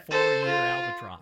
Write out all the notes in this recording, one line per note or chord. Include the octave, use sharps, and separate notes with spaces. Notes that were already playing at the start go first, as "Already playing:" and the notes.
A4 C5
F4